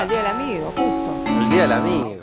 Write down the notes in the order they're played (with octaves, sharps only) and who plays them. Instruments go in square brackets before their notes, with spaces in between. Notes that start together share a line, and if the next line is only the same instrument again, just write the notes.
[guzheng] F#3 A4
[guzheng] C#4 [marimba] E4 F#5
[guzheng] C3 D4 [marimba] A3
[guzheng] A2 B3 E4